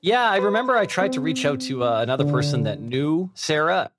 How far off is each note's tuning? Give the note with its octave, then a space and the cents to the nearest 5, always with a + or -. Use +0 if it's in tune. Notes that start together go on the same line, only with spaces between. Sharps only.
B4 +35
C4 -20
D3 -25